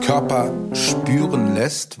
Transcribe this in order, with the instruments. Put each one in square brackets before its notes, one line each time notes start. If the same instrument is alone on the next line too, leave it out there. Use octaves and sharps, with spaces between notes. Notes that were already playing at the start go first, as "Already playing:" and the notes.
Already playing: [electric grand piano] B3
C3
C3
F3
G#3
C3
D3 C#4
D3
F#3
F#3 C#4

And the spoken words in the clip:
Körper spüren lässt,